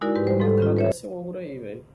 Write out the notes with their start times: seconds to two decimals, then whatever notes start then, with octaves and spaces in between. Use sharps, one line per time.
0.01 G#3 D#4 E4 F#4 A#4 D5
0.15 G#2 G4 B4
0.27 G3 C5
0.40 G#2 A4
0.58 D#3 C#4 F4
0.76 B4 C#5 E5